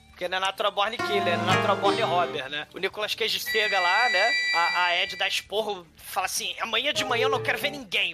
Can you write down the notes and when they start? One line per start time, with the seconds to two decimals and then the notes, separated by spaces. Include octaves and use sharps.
0.99 A2 G3 F4 F#4 F5
1.49 A3 G#4 A#4
1.84 C3 D#4 G4
3.47 B6 D7
6.95 D#4 G#4
7.09 A#2 A4
7.33 A#2 D3
7.46 E3 C#4
7.61 D2 G4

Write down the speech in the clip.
Porque não é Natural Born Killer, é Natural Born Robber, né? O Nicolas Cage chega lá, né? A, a Ed dá esporro, fala assim: amanhã de manhã eu não quero ver ninguém.